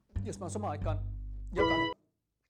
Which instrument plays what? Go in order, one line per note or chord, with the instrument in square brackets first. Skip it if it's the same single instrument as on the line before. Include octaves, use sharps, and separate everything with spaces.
[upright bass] G2
G1
[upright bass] A#1 F2 [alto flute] E4 [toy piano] G#4 B4 [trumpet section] B5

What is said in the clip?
jos mä oon samaan aikaan jakanut